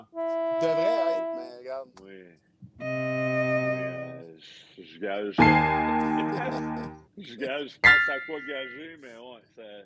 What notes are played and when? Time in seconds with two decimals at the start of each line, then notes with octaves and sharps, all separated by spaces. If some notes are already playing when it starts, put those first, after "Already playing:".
0.15 E4
2.82 C3 D#5
5.38 D#2 D#3 G#5 A5 C7
7.84 F6 A6 B6 C7